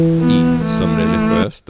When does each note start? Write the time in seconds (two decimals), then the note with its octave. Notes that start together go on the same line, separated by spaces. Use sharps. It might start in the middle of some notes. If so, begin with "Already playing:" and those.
Already playing: E3
0.20 B3
0.66 A3